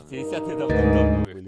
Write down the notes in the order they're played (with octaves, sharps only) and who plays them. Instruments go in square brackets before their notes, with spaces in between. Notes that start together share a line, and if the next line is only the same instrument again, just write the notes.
[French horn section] G2 D#4 A#4
[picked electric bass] D2 [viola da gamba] G#2 [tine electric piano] B4 D#5 A6